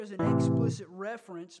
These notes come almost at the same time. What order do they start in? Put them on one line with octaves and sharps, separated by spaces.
E3 A2 C3